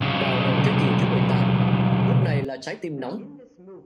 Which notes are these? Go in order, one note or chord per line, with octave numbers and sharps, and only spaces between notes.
B1 C#3